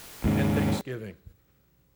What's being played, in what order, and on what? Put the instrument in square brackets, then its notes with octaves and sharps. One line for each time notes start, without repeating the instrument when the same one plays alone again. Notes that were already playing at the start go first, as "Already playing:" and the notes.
[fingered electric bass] D#2 G#2 C#3